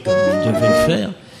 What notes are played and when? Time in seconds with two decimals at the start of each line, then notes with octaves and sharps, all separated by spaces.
0.06 F#3 C#5
0.26 D4
0.33 D#5
0.47 A#2
0.53 E5
0.60 D#5
0.68 A#3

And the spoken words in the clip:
comme il devait le faire,